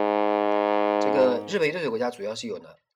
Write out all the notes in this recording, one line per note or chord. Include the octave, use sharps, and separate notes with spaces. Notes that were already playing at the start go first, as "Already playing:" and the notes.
Already playing: G#2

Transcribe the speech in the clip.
这个日本与对水国家主要是有呢，